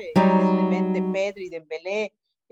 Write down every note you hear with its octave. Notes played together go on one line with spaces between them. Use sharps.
F#3 G3 D#4